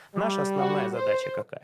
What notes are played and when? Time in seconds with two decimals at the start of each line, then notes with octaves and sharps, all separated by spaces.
0.14 G3
0.57 F#4
0.95 C5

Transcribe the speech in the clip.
Наша основная задача какая?